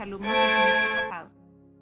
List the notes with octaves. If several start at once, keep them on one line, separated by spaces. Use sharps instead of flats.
A3 C5 A5 G#6 D7